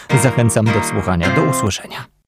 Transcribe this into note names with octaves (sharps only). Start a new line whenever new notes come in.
D#3 G3 A#3 F4 A#4
D#3 G3 A#3 F4 A#4
C3 F3 C4 F4 C5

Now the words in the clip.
Zachęcam do słuchania. Do usłyszenia.